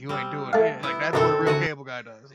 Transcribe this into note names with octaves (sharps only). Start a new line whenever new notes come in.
G3 C4
A3 F5
B3 E4
F#2 B2 D3 C4 A4
D2 F#4 F#5 G#5